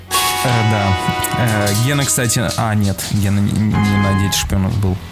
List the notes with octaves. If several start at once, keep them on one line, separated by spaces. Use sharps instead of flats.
D#4 F4 F#4 B4 C#5 G#5
D#3 C4 F#4 G#4 G#5 C6